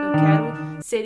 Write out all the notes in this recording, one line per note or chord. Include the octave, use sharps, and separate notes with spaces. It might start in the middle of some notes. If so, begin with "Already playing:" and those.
Already playing: D4
D#3